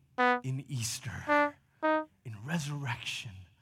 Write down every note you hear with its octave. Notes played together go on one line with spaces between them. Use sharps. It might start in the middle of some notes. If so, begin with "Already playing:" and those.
B3
D4
D#4